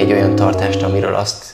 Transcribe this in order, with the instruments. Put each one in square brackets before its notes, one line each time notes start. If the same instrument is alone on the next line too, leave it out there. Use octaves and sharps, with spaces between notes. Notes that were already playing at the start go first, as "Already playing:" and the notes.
Already playing: [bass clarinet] G#2 [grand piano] A3 C#4 F#4
[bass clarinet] F#2
G2